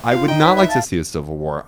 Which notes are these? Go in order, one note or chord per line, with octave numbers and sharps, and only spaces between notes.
F4 F5
D#4 D#5 G5
B4 C#5
E5
F5 A5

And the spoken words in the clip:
I would not like to see a civil war.